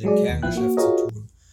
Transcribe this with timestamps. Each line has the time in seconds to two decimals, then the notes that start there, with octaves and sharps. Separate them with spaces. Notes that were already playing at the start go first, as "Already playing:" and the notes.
0.03 F#3 G#3 G#4 D5
0.29 D#2
0.42 A#1 F3 B3 E4 G5 F#6
0.55 A#3 F#4
0.77 F4 F#4 G#4 A#4 C#5 D#5